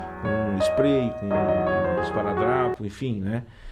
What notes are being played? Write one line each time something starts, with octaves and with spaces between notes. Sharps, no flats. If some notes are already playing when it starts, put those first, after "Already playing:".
Already playing: E2 F#3
C#5
D#5
D#5
E2 D#3 F#3 D#5
D#5
C#5
C5
G#4
G#4
G#4
F#4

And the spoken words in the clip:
com spray, com um esparadrapo, enfim, né?